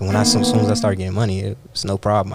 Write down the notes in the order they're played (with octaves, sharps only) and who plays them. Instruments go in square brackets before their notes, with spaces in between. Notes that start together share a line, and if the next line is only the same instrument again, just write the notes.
[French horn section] D#3 B3 [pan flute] A#3